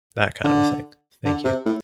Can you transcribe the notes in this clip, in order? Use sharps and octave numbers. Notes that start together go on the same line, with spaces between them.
D3
D3
C3
A2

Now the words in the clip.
that kind of a thing. Thank you.